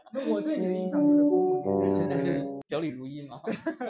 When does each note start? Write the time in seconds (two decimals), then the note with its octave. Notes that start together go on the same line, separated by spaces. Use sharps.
0.25 D#4
0.57 F#3
0.92 D4
1.31 F#4
1.65 G2
2.09 C#3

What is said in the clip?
那我对你的印象就是疯疯癫癫， 但是表里如一嘛。